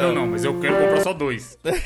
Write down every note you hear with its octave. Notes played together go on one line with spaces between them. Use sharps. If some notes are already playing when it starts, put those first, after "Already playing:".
Already playing: F3
G3